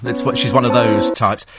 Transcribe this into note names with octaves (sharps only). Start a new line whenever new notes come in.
B3 C#4
C5 A5 E6
E4 C5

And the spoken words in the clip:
It's what she's one of those types.